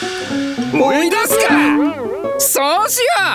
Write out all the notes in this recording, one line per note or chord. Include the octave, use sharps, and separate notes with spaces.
F#4
C#4
B3
A5
C#5
D4
G4
C#5